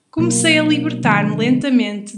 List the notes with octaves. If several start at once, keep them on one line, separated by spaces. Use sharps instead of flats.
B2 F#3 A#3
D3 F3 G#3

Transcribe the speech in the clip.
comecei a libertar-me lentamente